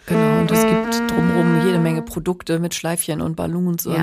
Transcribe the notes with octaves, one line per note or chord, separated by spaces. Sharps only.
A3
A3
A#3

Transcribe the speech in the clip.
Genau, und es gibt drumherum jede Menge Produkte mit Schleifchen und Ballons Ja.